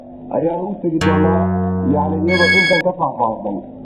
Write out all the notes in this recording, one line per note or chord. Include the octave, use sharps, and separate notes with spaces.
F#2
G#6 C#7